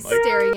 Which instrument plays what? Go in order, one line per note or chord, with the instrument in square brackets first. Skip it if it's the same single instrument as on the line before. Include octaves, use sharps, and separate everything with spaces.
[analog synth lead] A#4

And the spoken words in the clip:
like, staring